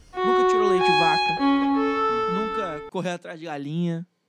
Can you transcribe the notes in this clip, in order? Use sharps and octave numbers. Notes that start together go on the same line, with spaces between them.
F#4
G#5
C#4
A4